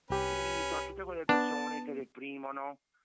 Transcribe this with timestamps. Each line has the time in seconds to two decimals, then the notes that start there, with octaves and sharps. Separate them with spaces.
0.10 C2 C#4 G4 B4
1.29 B3 D4 A5